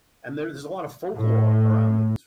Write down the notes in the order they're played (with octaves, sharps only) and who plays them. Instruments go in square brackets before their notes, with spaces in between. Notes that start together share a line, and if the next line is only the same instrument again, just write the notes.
[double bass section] A2